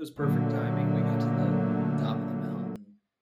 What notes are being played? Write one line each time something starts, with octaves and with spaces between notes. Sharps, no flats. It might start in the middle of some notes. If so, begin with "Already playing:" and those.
A#2 D3 F#3 A3 A#3